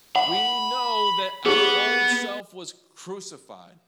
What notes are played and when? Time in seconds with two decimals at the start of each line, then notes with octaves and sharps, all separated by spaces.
0.16 F#5 B5
1.46 B3 G4 G#4